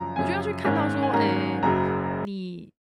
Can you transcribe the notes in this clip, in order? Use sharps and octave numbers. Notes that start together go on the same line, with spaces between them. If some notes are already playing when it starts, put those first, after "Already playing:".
Already playing: F#2 C#3 F3 A#5
F#2 C#3 F3 G#5
G#2 D#3 A#3 C#4
G#5
G#2 D#3 A#3 C#4 A#5
F#1 F#2 C#3 F#3 A#5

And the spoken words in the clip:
我觉得要去看到说，诶、你，